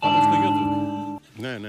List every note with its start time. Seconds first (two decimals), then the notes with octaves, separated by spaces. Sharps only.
0.02 G#2 D3 D5 A5